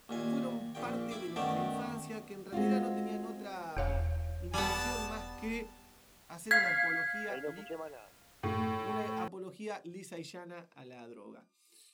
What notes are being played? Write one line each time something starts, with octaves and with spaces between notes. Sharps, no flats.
D#2 A#2 G#5
A#1 A#2 G5
E4 B5 D6
F#2 D#3 A3 B3 D5 G5
G#3 C4 F4 F#4
E1 E2 C#5 F5
G3 B3 A5
F5 G#6 B6 C7
A2